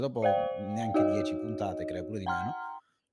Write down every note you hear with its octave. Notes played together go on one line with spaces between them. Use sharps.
C5 D5 F5 G5
D#4 F#4 C#5 D#5
F#5 G5 A#5 C6 F6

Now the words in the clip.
dopo neanche 10 puntate, credo pure di meno,